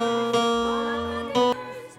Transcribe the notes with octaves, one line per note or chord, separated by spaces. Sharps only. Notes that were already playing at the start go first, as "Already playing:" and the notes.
Already playing: A#3
A#3
B3